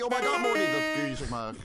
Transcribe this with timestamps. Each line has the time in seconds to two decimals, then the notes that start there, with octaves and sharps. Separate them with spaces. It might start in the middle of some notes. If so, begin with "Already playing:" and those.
0.11 B3
0.22 G#4
0.33 F4
0.44 G#4
0.55 D#4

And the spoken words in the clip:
Oh my god, Morty. Dat kun je zeg maar.